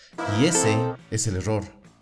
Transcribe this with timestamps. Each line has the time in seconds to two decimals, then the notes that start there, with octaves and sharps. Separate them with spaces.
0.18 E3 F3 A#3 D#4 E4
0.55 C4 A4